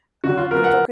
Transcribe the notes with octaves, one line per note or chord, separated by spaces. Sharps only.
D3 F#4
F4
F#3 B3 A#4
F#5